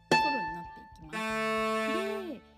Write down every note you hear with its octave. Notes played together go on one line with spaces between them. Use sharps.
A5
A3